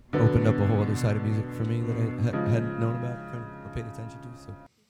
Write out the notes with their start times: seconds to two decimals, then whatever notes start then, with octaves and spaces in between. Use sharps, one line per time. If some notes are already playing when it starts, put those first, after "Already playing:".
0.12 B2 D3 F#3 B3
1.78 B2
2.33 C#3 F3 G#3